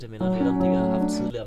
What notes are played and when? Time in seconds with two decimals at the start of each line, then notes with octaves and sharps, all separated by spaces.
0.20 F#3
0.40 C#4
0.60 F#3
0.80 A3
1.00 D4